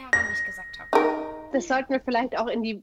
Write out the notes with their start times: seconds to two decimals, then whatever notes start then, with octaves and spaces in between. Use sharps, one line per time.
0.13 A#6
0.93 D#4 A#4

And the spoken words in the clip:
heran nicht gesagt haben. Das sollten wir vielleicht auch in die